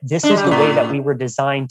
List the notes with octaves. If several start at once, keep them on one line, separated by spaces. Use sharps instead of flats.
D4
G#3
G3
C#3
A2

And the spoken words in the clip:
This is the way that we were designed